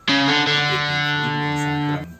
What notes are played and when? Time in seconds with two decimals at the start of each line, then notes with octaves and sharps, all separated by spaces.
0.09 C#3
0.28 D3
0.47 D3